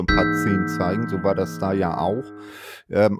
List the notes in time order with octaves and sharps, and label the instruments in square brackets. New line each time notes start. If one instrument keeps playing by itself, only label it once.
[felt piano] G#2 [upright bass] E3 A#3 [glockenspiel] E6 G6 B6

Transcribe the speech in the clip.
ein paar Szenen zeigen. So war das da ja auch. Ähm,